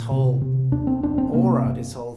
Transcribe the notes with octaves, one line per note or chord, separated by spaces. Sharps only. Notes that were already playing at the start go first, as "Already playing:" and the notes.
Already playing: A#2
C3
C3
D#2 D4
C4
F1 D4
C4
C3 A#3
G1